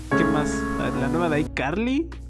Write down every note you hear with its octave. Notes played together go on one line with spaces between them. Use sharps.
C#2 C#3 A3 C#4 C#5
B2 B3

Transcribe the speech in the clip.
¿Qué más? Ah, La nueva de iCarly.